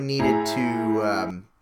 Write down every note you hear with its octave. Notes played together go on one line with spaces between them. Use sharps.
A2 E4 G#4 A#5